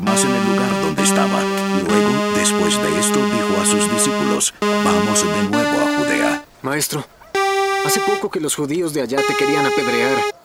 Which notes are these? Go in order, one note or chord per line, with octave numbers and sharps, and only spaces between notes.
G3
G3
G#3
G#3
D4
G4
G#4